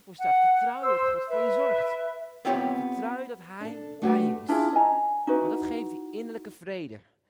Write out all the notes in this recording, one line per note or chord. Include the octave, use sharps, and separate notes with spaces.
F#5
C5 E6
B4 E5
B3 C4 F4 G4 C#5
D4 A4
A3 D4 F#4 G4 A4 B4
D4 E4 F4 G#4
D5 D#5 G#5 A#5
D#4 E4 F#4 B4